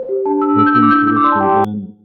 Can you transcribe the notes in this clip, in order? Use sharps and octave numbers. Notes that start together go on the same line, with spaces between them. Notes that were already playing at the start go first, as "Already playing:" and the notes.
Already playing: C5
G4
D4 A5
D4 E6
D4 E6
G6
D4 E6
D6
E4 G6
E4 E6
D6
D5 C6
A5
G4 G5